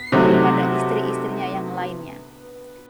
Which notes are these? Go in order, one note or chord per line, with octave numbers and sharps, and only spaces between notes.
C3 F#3 A3 D#4 F#4